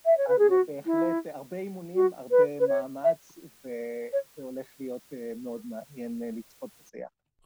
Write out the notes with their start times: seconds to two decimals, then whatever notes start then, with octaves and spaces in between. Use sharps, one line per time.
0.06 E5
0.18 C#5
0.28 B4
0.39 G#4
0.50 F#4
0.86 E4
1.95 F#4
2.31 B4
2.60 B4
2.68 C#5
3.04 E5
4.13 C#5